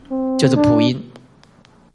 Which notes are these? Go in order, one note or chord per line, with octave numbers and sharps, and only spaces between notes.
C4
D4